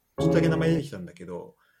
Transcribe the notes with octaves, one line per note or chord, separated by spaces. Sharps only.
D#2 C#3 E3 C#5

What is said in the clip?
ちょっとだけ名前出てきたんだけど、